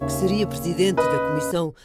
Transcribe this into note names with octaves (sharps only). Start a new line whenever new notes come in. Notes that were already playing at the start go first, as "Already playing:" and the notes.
Already playing: D#2 C#3 C#5 E5
B4 D#5